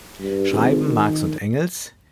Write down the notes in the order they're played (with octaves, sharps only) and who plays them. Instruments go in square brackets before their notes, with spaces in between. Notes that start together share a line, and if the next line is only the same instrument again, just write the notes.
[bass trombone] G2
G#1
D#3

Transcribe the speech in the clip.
schreiben Marx und Engels,